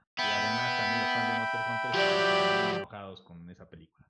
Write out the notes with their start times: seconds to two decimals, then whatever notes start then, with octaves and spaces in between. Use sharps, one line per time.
0.19 B3 E5 G5 B5
1.94 F3 F#3 G4 D5